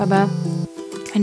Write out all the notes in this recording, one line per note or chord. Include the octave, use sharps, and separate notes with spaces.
D3 F3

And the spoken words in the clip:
aber wenn